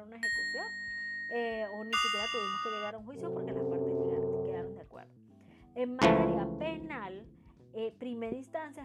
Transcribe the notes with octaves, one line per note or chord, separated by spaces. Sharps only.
A#6
D6 D#6 F#6 C7 F7
F#2 C3 A4
C#2 E3 F3 A3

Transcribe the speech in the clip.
a una ejecución o ni siquiera tuvimos que llegar a un juicio porque las partes quedaron de acuerdo. En materia penal, primera instancia